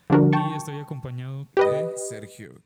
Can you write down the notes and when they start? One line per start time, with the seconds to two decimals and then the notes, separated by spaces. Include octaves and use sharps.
0.10 D3 F3 G3 D4 F#4 A#4
0.33 G5 A5 C#6
1.57 G4 B4 D#5